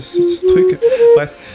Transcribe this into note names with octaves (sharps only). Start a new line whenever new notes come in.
F4
F#4
A#4
C5
A#4